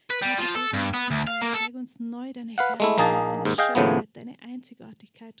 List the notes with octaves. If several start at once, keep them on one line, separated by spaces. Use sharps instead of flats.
B4
G3
F3
A4
G2
B3
D2
F5
A#3
A4
B4 F5 F#5
G#3 A3 E4
A#1 A#3 D#4 G#4 A5
D#2 G#2
G#4 D#5 F5 G5
D#2 A2 C#3 F3 B3